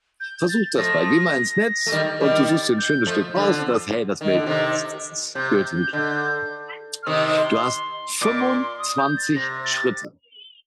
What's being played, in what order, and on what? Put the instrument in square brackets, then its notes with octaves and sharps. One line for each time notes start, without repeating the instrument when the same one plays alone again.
[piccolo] G6
A6
[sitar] F3 A3 [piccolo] A#6
[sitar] A3
D#3 G3
D#3 G3
[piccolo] A6
G6
[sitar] F3 A3
D3 F3
D#3
D3
C3 D#3
[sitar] C3 [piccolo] G6
[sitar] D3
[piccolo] F6
[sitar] C3 D#3 [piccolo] D#6
[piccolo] C6
[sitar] A#2 [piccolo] D6
[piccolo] D6
C6
C6
D#6
G6
A6
[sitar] C3 [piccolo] A#6
[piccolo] A6